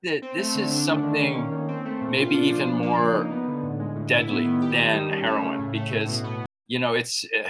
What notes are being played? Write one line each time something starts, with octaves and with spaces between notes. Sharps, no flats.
C4
A3
D3
D4
A3
D#3
C#4
A#3
D#3
C4
A3
A#2
F4
D4
F3
D4
A#3
C#3
D#4
B3
D3
A2
G#3
A2
E4
B3
D#3
G4
D#4
G3
C#4
A3
C#3
A2
A3
A2
B2
B3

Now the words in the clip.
that this is something maybe even more deadly than heroin because you know it's